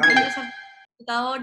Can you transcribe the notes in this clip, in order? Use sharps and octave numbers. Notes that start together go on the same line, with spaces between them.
G#6
C7
G5